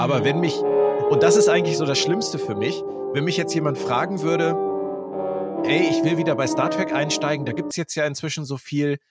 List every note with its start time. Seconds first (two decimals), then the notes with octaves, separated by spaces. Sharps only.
0.13 D#2 D3 F3 G#4
0.58 D2 D3 F#3 G#4
1.03 A#2 G3
1.48 A#2 F3
1.92 G#2 D#3 F#3 G4
2.38 E2 B2 F#3 G4
2.83 D2 D3 F3 G4
3.28 A2 E3 G3
3.73 F#2 D#3 G3
4.18 G2 D#3 G3 G4
4.63 F#2 D3 G3
5.09 G2 D#3 F#3
5.54 D#2 D3 F#3 E4
5.99 A#2 F#3
6.44 E2 C#3 E3 D#4
6.88 D2 D3 G3 D#4
7.34 F#2 C#3 F#3 D4